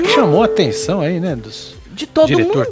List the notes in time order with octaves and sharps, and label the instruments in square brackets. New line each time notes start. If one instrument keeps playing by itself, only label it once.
[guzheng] A3 C4 D4 F4 G#4 D5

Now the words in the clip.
que junto chamou a atenção aí, né? Dos de todo diretor, mundo.